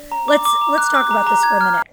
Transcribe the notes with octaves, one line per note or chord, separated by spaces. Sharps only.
A#5
D6
D6
A#5
F#6
D6
A#5
A#5
G#6
F6